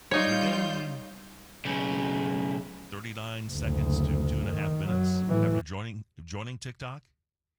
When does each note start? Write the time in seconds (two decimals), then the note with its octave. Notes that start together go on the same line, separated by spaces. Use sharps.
0.11 G3 D#4 F4 C#5 G6
1.65 B1 C#3
3.49 F#1 D2
4.47 D#3
4.87 F#2 F#3
5.26 A2 E3